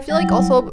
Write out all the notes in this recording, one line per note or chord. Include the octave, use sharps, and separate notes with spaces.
F#3 G3 E4